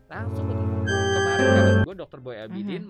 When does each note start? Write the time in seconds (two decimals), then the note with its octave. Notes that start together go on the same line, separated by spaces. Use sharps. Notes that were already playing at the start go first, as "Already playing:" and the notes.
0.14 F#2 A2
0.87 G4 D#5 G6 G#6
1.39 G2 F#3 A3 C4